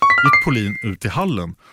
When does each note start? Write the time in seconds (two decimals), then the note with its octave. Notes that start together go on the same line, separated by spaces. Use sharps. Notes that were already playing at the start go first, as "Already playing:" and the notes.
0.02 C#6
0.10 B6
0.18 F6
0.26 D6
0.33 C7